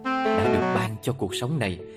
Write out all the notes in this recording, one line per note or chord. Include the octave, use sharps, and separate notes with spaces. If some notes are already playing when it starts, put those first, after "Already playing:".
C4
A3
B2
F#3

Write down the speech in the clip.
đã được ban cho cuộc sống này.